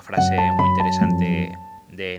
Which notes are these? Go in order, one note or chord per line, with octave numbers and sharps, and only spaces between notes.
F#2 F#5
A5
F#2 B5
A5
F2